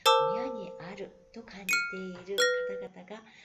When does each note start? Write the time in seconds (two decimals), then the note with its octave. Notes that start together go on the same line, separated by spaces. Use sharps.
0.06 A#4 C5 A5 D6 E6
1.69 F6 C#7 D#7
2.38 B4 F6 A#6